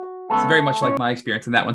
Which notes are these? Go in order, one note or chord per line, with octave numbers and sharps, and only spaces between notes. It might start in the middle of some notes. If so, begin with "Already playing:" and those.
Already playing: F#4
C#3 G#3 A3 B3 A4
A2 C#4 C#5